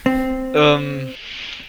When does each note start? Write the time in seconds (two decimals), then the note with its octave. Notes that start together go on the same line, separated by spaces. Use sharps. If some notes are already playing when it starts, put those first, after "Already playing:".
0.06 C4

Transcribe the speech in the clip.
Ähm,